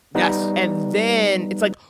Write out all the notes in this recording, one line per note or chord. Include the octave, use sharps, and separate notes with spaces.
G3 B3 D#4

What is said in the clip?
Yes. And then it's like